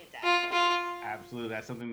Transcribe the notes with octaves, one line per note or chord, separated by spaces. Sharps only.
F4
F4